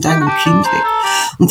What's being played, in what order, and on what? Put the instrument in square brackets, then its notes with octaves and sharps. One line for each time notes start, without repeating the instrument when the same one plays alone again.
[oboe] G4
F#4
[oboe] G4 [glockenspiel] A5
[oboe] D5
[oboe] C5 [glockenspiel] A#5
[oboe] A4
G4